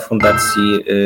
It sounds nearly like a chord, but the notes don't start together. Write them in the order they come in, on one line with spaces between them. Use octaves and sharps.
C7 E6 G6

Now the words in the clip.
Fundacji